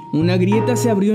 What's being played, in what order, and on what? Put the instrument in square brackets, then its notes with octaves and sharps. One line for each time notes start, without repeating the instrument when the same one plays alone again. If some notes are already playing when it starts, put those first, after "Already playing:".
[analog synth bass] A#2
[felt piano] C4 G#4 [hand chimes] A#5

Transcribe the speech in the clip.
una grieta se abrió